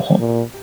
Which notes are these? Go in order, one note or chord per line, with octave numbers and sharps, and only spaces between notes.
A#2